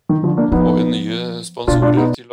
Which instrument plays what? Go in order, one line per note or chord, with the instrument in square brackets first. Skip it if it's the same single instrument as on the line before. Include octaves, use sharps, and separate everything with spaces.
[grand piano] D#3
D3 F3
A#3 D4
[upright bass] F3 [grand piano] B3 D#4
[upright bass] B2 [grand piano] D4 F4
[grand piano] D4 F4
B3 D#4